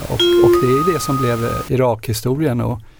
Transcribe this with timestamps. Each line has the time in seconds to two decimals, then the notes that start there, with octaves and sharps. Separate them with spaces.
0.20 F4
0.54 D#6